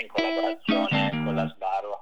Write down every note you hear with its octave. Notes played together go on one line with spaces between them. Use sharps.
E4
A3 C#4 D#4 E5
D3 G#3 A#3 C4 A5
D#2 A#3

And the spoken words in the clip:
in collaborazione con la Sbaro